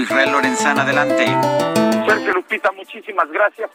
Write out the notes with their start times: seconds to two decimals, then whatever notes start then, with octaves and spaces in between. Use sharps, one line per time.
0.10 E4
0.26 A4
0.43 A4
0.59 A3
0.76 C3
0.92 C5
1.10 E4
1.27 C3
1.43 D4
1.60 E3
1.76 A3
1.92 A2
2.09 C4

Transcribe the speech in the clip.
Israel Lorenzana, adelante. Sergio Lupita, muchísimas gracias.